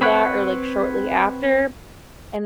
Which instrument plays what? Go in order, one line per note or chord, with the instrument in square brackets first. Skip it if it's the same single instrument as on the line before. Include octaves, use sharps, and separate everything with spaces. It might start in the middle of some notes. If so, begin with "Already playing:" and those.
[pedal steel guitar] C4 B4 C#5 F#5 G5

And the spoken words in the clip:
that or like shortly after. And